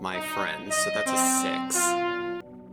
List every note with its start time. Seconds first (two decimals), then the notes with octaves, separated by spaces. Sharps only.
0.13 D#4
0.70 D#5
1.06 C4
1.74 F4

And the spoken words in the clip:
my friends, so that's a six.